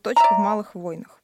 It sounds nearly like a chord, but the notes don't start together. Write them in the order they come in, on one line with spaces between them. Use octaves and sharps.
A#5 E5 D5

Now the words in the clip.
точку в малых войнах,